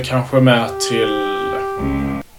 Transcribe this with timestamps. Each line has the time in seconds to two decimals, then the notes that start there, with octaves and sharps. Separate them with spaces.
0.66 G4
1.78 C#2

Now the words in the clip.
kanske med till...